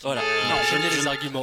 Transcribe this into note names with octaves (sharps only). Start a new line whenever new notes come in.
G#4 A4 F6 A6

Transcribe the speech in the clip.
Voilà. euh, Non, je- les je- arguments.